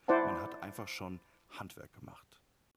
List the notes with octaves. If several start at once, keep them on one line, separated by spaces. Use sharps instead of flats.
E4 C5 D5 F#5 A5